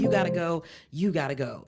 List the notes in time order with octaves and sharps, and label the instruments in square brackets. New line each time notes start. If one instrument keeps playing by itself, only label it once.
[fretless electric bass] C3 F3 G#3 [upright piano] C5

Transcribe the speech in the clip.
you gotta go, you gotta go.